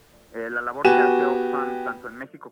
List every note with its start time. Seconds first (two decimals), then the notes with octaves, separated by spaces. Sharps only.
0.84 B3 F#4 G4 G#5 E7